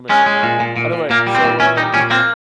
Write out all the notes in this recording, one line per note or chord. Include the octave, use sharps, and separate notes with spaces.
G#3 C#4
G#3
A#2
A#2
A#2
A#2
A#2 A#3
G3
C4
A#2
A#2 C#4
G3 D#4
A#2 C#4
A#3 C4